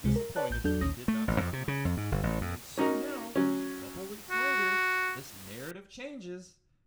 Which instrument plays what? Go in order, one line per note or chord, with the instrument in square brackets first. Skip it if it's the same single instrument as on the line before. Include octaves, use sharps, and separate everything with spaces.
[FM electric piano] C#2 C3 G#3
A#4
B4 C#5 D5 A5 F#6
A1 G6
E2 F#3 D4 A4 G6
A#1 D#2 C#4 D#6 A#6
[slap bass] A3
A1
F2
C3
C#3
F2
G#2
G1
A1
F2
[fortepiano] C#4 D#4 F#4 A#4
F#3 C#4
[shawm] F#4